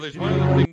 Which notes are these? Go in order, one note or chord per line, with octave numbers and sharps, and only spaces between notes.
F2 C#3 F#3 F4